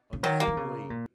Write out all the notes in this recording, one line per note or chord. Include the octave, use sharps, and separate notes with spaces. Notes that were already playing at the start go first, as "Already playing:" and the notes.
C#3
D#3 F#3
A#3
D#3
C#3
A#2